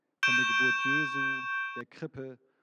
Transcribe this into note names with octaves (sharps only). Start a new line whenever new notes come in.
C#6 G6 D7 E7 G7